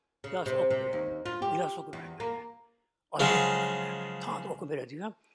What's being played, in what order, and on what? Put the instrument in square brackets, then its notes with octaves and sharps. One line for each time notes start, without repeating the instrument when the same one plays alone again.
[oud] C#3
C3
C3
D#2
F4
G4
E2
A#3
[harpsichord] C#3 F3 F#3 G#3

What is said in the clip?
Yasin oku böyle diyor. İlas oku böyle böyle. Acı etme kızım böyle böyle. Da oku böyle diyor.